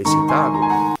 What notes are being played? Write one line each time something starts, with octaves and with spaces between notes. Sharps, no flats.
G#2 D#3 A#5 C#6
G#5 C6
A#5
G#5
F#5 A#5